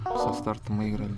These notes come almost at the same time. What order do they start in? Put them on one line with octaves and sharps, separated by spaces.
F#4 A#3 B3 D4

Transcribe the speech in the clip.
со старта мы играли.